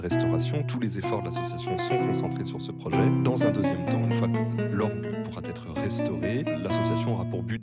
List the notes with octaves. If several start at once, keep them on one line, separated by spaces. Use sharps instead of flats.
B2 E4
B2 F4
F4
F#4
F4
F#4
C3 E3
C3 E3 G4
D4
C#4
A#2 C4
A#3
A3
G#3
A#2 G#3
G#3
A3
B3
A#2 C#4
D4
D#4
D#4
A#2 E4